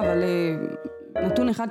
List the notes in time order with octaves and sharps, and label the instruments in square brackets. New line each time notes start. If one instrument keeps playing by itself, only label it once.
[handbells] F#4 A#4 D5 [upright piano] D#5
[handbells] F4 G#4 C#5 [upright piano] E5
[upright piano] D#5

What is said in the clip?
אבל נתון אחד